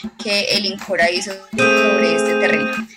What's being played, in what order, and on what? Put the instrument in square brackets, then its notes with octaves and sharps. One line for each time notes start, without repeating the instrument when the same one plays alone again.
[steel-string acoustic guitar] A3 C4 [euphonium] G#4 [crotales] D#6 G6 D#7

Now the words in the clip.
que el INCORA hizo sobre este terreno.